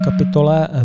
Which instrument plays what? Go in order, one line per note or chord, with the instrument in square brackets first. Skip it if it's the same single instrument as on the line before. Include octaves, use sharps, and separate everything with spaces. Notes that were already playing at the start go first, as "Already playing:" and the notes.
Already playing: [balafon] F#3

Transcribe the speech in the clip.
kapitole, uh,